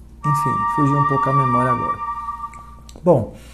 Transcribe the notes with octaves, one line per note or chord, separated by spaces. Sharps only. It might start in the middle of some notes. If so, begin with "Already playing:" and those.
A#5 D6